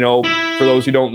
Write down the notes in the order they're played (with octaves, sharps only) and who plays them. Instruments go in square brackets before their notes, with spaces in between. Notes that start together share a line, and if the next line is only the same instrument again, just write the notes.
[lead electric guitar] E4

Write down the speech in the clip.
know, for those who don't